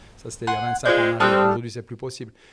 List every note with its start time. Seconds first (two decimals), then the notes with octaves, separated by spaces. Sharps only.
0.47 F#5 G#5 C6
0.85 G#3 C4 F4 C5 D5 G6
1.20 G3 A3 C4 D4 A5 D#6 F6 F#6